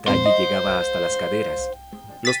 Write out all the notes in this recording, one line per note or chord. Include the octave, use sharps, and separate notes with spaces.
A#1 F2 C3 C5
D#5
A6 B6 D#7